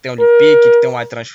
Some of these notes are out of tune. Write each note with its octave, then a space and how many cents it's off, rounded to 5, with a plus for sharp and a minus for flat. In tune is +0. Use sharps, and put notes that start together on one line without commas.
A#4 +25